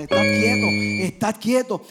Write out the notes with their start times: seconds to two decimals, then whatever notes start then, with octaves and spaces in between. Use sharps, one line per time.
0.12 G#2 C#5 C#7 D7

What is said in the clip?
Estad quieto, estad quieto.